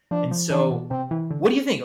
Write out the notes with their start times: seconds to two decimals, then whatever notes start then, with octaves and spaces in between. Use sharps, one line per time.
0.11 F3 D4
0.31 F3
0.50 E3 D4
0.71 B2
0.90 C3 C4
1.11 E3
1.31 D3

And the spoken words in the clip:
And so, what do you think?